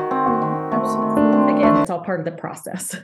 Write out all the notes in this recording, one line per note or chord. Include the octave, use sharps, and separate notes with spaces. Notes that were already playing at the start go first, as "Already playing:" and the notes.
Already playing: D#3 F#4
C4
F#4
D#3
A3
D#3
D4
C4
A3 D4